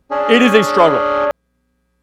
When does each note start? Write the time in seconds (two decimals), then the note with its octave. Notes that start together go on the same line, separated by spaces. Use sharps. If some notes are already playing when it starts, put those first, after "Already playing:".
0.11 C#4 D4 G#4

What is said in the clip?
It is a struggle.